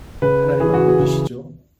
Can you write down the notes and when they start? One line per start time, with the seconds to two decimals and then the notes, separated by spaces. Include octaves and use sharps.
0.22 C#3 B4
0.60 E3 G#4
0.73 F#4
0.88 G#4
0.99 C#3